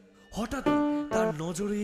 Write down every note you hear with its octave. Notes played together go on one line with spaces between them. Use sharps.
D4
A3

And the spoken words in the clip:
হঠাৎই তার নজরে